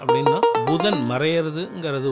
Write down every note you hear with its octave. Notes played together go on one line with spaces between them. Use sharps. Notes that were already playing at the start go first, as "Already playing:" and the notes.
A#4
A#4
A#4
A4
G4
F4
D4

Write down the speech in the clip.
அப்படின்னா புதன் மறையிறதுங்கிறது